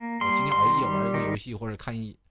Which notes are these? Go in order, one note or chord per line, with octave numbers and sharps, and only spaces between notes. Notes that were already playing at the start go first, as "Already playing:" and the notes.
Already playing: A#3
G3 C6
D#3 C6
G3
D#3